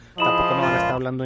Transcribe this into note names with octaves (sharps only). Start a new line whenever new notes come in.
F3 E4 G#4 D#5 B5 E7 F#7
C#2 F#2 A#2 F4